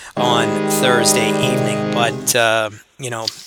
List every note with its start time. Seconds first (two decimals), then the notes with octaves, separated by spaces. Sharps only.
0.17 D#3 G3 G#3
1.43 C3